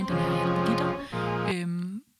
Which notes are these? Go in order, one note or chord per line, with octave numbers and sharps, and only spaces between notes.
C4
F2 C3 F3 G#3 C#4
A#2 F3 G#3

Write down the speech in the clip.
end den her halve liter. Øhm,